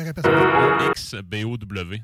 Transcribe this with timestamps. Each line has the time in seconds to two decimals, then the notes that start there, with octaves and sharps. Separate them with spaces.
0.24 F#2 C#3 E3 F#4 A#4
0.39 F#4
0.55 G#4